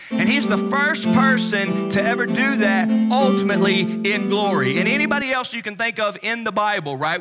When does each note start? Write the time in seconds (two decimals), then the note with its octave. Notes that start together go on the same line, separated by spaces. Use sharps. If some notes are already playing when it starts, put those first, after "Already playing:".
0.11 A3 C4
0.42 G3 B3
1.04 F3 A3
1.65 E3 G3
1.96 G3 B3
2.27 A3 C4
2.58 A3 C4
2.89 A3 C4
3.19 G3 B3
3.50 F3 A3
4.12 G3 B3
4.43 G3 B3
4.73 F3 A3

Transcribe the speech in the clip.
And he's the first person to ever do that ultimately in glory. And anybody else you can think of in the Bible, right?